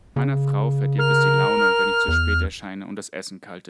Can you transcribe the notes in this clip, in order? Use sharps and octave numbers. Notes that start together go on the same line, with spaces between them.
C#3
A#4 F6
E2